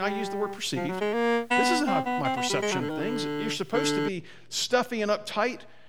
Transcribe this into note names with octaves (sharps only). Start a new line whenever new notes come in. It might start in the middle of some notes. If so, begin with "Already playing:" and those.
G3
F3
F#3
G#3
A#3
B3
C4
B3
C4
B3
G3
G#3
F#3
D3
D#3
D3
D3